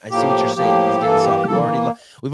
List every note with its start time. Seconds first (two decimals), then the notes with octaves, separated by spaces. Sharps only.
0.11 A2 F3 A#3 G4
0.56 A2 F3 A#3 G4
1.01 G2 E3 A#3 A4
1.24 G4
1.47 E3 A#3 A4